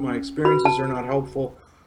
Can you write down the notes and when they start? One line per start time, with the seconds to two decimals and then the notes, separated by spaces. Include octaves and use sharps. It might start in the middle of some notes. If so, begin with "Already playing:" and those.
Already playing: C#4
0.45 F#4 B5
0.48 B4
0.65 A5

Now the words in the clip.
My experiences are not helpful.